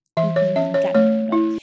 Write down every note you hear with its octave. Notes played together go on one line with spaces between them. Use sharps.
E3 E5
C#5
C#4 E5
C#5
A3 C#5
E4